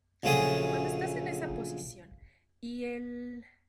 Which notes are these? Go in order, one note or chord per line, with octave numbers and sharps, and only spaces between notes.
A#1 C#3 F#3 A3 G#4 D#6